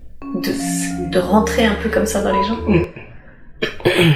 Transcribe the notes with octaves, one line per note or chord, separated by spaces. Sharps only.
C#4
F3
D2
A#4
A4
B5
E2